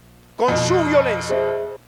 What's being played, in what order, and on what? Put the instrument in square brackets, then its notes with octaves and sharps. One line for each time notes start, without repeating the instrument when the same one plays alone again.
[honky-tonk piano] F2 B2
[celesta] G#4 C5 E5